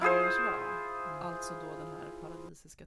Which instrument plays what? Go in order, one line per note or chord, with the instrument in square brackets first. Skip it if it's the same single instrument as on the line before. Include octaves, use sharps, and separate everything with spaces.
[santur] E4 F4 G#4 C5